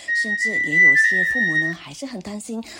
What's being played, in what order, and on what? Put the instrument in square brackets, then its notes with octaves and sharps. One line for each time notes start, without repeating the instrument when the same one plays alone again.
[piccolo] A#6
B6
B6
A6
A#6
A#6